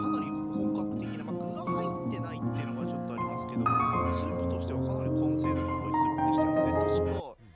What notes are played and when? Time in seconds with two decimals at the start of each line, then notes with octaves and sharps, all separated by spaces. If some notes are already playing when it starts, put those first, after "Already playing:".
Already playing: G#2 D#3 D#6
0.17 D#3
0.54 G#2
0.92 A#2
1.29 F3
1.67 F3 C#6
2.05 A#2
2.42 A#2
2.80 F3
3.18 F3 C6
3.55 A#2
3.66 D#6
3.80 C#6
3.93 F2 C6
4.31 F2
4.68 C3
5.06 D#3
5.43 F2 C6
5.68 C6
5.81 D#3
5.94 A#5
6.18 D#3 G5
6.38 D#5
6.56 F2 D#5
6.75 G#4
6.94 F2